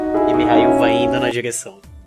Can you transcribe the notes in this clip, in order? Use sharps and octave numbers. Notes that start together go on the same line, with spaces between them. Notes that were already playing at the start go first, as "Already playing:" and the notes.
Already playing: D#4 F#4
E4 G#4
D#4 F#4
C#4 E4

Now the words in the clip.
E Mihail vai indo na direção.